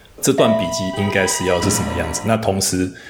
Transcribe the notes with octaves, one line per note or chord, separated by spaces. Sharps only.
E5 B5
G4 G#4
A#1 G#3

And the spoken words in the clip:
这段笔记应该是要是什么样子？那同时，